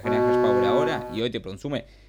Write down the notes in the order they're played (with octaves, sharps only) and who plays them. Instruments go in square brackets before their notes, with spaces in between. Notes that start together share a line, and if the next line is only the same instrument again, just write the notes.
[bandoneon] B2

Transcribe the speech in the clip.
generar hash power ahora y hoy te consume,